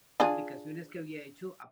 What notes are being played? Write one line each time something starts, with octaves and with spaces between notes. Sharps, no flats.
D4 F4 G#4